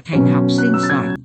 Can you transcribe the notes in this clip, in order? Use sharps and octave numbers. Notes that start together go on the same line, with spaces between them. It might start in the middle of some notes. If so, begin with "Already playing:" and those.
B2 F#3 C#4
F#6
E6
A6
G#6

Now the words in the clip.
thành học sinh giỏi